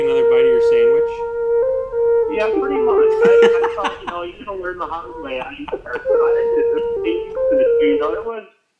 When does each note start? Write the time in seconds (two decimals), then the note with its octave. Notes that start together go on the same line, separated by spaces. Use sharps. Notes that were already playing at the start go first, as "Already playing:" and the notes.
Already playing: A#4
1.63 C5
1.93 A#4
2.23 A4
2.53 G4
2.65 G4
2.76 A4
2.90 G4
2.98 A4
3.21 A#4
6.04 C5
6.15 A#4
6.97 G4
7.06 A4
7.36 C5
7.66 A#4
7.96 A4